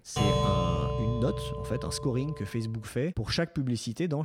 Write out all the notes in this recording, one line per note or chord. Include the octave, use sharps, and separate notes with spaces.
F1 B1 D3 G3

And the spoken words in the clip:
C'est un, une note, en fait, un scoring que Facebook fait pour chaque publicité dans